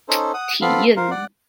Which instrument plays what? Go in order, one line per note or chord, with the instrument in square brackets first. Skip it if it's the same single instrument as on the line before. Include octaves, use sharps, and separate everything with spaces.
[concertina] C#4 D#4 A4 C5
F#5 D#6
B3 C4 F4 A4 F5 B5
A#4 C5 F5
D5 F#5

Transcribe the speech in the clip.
体验